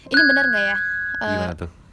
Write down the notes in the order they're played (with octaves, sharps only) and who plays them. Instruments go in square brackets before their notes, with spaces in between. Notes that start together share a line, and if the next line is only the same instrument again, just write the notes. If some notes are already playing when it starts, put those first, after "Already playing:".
[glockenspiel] F#6 G#6